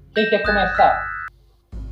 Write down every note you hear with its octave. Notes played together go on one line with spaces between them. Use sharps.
G6 A#6 E7
D#6 F#6 G#6 A6
E6 F6 B6